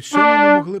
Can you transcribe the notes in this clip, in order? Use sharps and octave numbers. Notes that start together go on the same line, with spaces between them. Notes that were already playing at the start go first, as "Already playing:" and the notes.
D4